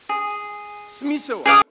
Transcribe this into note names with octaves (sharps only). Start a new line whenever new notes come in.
G#4
G#4 D5 F5 D#6